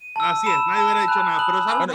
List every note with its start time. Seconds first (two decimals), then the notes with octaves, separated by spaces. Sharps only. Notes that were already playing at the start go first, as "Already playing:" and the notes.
Already playing: D#7
0.16 A5 E6
0.46 B5 E6 E7
0.77 A5 E6
1.08 G#5 B5 F#6
1.39 B5 D#6 F#6 F#7
1.70 G#5 B5 E6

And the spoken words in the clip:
Así es, nadie hubiera dicho nada. Pero es Aaron bueno,